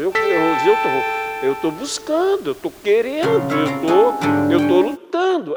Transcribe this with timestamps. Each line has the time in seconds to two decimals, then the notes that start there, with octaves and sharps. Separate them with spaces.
0.15 A4 G5 A5 B6
3.22 A#2 C#3 F3 F#3 F5 C6
3.50 E4 F4 C#5 E5 F5
3.66 C4 F4 F5 A#5
3.88 D#4 F#4 G#4 A4
4.21 G#2 D3 F#3 G3 D4 F4
4.58 C#4 C#5 G5